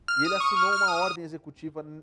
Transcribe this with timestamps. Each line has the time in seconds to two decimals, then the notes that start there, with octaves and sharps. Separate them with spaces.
0.08 F6
0.25 D#6
0.40 C#6
0.57 F6
0.73 F6
0.88 D#6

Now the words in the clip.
E ele assinou uma ordem executiva